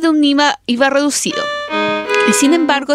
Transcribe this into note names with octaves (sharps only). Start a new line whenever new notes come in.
D5
G#3 D#4
G#4 B4
C4